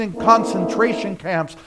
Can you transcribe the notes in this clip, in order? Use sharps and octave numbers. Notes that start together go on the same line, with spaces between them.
A3 A#3 C4 D#4 E4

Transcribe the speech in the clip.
in concentration camps.